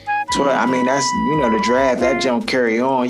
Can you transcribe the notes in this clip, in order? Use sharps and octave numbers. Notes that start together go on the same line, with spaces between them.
G#5
B5
F4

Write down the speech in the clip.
12, I mean, that's you know the draft that jump carry on.